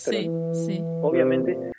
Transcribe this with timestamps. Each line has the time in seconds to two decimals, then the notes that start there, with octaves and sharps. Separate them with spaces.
0.21 E3
1.11 C3
1.41 A#2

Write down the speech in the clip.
Pero sí, sí. obviamente